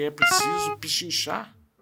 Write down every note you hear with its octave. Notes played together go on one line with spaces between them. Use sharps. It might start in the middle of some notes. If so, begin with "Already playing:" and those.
F5
F#4
G#4